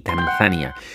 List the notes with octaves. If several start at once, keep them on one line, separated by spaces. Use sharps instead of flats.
C6
G5
F#5